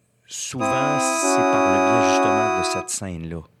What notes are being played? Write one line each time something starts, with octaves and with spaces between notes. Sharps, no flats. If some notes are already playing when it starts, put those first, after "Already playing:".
C4 E4 D#6
C#4 F#4